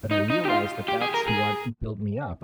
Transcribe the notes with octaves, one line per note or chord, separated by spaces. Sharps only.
D#4
D#4
G4
F4
G4
G#4
A#4
G#4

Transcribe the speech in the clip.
But I realized that that's what built me up.